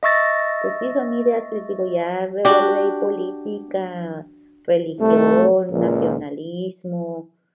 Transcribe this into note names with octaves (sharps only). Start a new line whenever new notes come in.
D#5 E5 C#6 E6 A6 A#6
D4 F#4 G4
C2 A3
C#2 A#2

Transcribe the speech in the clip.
pues sí, son ideas, les digo, ya revuelve ahí política, religión, nacionalismo,